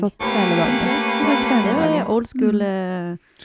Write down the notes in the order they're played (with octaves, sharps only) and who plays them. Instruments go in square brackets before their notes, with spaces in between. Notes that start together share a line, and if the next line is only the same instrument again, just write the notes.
[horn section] A3 A#3 C#4 G4 B4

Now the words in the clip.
Jeg satt hele dagen. Det. Jeg Ja, satt hele det var dagen. old school Mm.